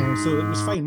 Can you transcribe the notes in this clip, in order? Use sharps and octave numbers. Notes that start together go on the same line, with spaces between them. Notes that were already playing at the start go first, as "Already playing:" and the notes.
Already playing: G#2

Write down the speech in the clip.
Uh, so it was fine.